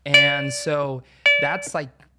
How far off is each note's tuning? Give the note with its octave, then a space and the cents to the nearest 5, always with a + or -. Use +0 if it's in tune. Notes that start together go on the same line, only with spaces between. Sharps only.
D5 -20
D5 -35